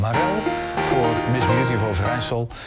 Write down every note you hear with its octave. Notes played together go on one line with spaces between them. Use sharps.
D#2 D#3 A#4
F4
D#2 D#3 G4
F4
D#4
F4
F2 D#3 A#4
C5
A#4
D#3 D#5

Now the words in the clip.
Marel voor Miss Beauty of Overijssel,